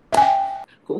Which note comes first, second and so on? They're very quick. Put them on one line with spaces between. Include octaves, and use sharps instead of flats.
E5 G#5 G5